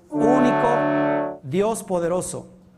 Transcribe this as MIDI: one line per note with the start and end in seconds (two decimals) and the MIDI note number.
0.13 1.34 50
0.13 1.34 54
0.13 1.34 57
0.13 1.34 62